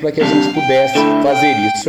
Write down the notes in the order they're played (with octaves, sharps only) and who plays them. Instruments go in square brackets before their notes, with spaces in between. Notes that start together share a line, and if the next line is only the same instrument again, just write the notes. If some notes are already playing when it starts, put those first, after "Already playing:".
[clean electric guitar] E2 C3 G3 D4 [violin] F5
[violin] G5
[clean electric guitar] D3 A3 E4
[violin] G5